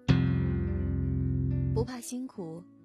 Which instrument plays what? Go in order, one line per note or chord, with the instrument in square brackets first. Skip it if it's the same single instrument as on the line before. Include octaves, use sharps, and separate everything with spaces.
[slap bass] C2 F2 C3 F3